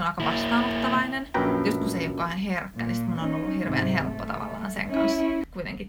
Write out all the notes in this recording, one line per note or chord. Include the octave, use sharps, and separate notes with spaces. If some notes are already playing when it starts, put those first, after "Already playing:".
A#3 E4
A#1 F#2 B4 G5 A#5
A#2
C#4 D#4
G#2 C3
A3
C#4 E4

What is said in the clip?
on aika vastaanottavainen. Just kun se ei ole kauhean herkkä, niin sit mun on ollut hirveän helppo tavallaan sen kanssa kuitenkin